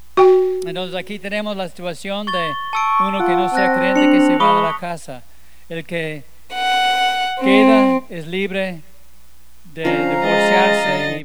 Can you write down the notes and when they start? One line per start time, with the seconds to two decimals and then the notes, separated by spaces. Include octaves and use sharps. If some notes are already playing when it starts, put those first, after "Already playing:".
0.17 F#4 G5
2.27 C#6 A6 G7
2.73 A5 C#6 E6 D7
3.19 F4 F#5
3.53 C4 A5 F#6 A#6
3.96 D4 C#7 F7 F#7
4.40 G#3 B5 C#6 D#6 G7
6.55 F#5
7.40 C4
9.85 F3 C#4 D4 F5 A#5
10.23 G#3 D#5 A6
10.86 D3